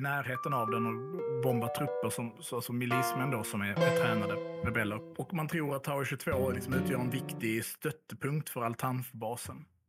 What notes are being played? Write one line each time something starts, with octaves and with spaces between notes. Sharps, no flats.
D6
D6
G4
A#4
F#5
D5
B4
A#3 F4
E3 C5
F#2 B2 G3
D3 F3 F#3 F4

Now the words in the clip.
närheten av den och bombat trupper som, alltså milismän då som är, är tränade rebeller. Och man tror att Tower 22 liksom utgör en viktig stöttepunkt för Al-Tanf-basen.